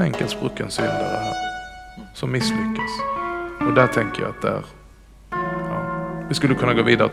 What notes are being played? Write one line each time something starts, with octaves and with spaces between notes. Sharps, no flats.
G#3 E4
E3 D5 F#5
A3
B5
C#5
F4
D4
C#5
F#4
E3 F#3 A3 F4
G1 D3 A5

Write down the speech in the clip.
enkel sprucken syndare här som misslyckas? Och där tänker jag att där, ja, vi skulle kunna gå vidare och